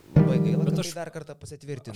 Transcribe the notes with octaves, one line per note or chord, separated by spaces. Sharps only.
D#3 F3 G3